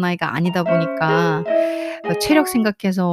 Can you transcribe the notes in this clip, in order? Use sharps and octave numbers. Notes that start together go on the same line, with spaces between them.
A#5
C#4 C5 E5
G#4 A#4 C5
E4 D#5 E5
G#4 D#5 G#5
F#4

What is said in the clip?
나이가 아니다 보니까 어 체력 생각해서